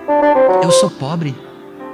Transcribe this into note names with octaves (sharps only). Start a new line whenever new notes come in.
D4
D4
C4
F#3
C5